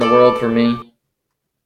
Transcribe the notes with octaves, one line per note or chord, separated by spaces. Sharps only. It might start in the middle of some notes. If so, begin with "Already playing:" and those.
A4 D5